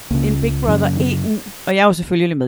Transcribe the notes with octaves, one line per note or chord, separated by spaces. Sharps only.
C#2 C#3 A#3
F#2 C#3 E3
F#3
D#3